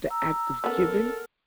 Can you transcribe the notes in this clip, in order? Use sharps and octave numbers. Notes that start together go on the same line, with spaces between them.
A#5 E6
C#3 B3 A4 A#4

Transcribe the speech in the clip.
the act of giving